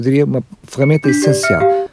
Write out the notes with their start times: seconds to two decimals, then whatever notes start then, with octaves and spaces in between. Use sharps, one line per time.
0.82 C#7
1.04 D4 B6
1.22 G4 D5
1.43 E5 F6 C#7
1.60 G4 F5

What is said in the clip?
diria, uma ferramenta essencial.